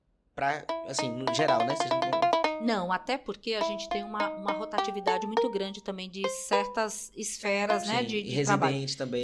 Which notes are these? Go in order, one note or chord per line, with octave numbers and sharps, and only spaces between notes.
E4
D#4
E4
F4
E4
F4
E4
F4
E4
F4
E4
F4
E4
D#4
E4
F4
D#4
D#4
G4
A4
A#4
C5
B4
F4